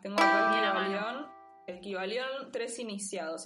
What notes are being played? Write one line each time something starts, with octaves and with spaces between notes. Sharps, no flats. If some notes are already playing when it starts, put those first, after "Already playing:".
E4 G4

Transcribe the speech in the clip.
Tengo acá el. Kibalión. El Kibalión, tres iniciados.